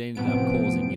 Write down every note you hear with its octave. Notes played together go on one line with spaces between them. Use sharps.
A1 C3 F3 B3 C4 D7